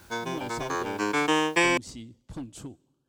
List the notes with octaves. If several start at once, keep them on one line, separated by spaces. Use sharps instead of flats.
A#2
C3
G2
A#2
C3
F2
G2
G#2
D3
D#3
F3